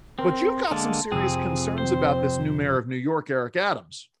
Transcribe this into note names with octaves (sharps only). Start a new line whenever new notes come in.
C4 A#4 C6
D3 G#3 A#3 A5
F2 C3 C4 G#4 E6
C4 C5